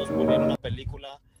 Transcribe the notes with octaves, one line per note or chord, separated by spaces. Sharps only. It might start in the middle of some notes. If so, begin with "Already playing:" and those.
Already playing: F1 C#5
D#2 D#3
F#1 D#5